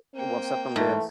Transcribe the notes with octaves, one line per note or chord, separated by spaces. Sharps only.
A#3 C4 G5
G#2 E3 A3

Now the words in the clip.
oavsett om det